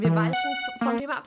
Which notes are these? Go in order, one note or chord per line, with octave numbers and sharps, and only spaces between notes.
E3
F#5
A#3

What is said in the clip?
Wir weichen vom Thema ab.